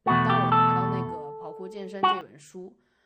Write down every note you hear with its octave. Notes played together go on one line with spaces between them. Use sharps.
E2 B2 A3 F#4
G4
A4
F#4